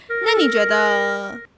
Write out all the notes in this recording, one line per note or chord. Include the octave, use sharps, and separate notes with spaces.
A#4
A4
A#4